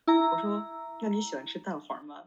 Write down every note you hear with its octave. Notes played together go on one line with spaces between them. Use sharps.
E4 A#5